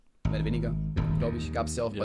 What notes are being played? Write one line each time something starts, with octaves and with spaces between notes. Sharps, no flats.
G#1
D#1 G#1 F#2
D#2